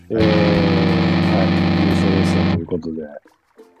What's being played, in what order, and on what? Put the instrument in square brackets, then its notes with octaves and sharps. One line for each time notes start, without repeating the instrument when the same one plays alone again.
[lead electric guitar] F#2 E3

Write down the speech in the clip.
えーはい、優勝予想ということで、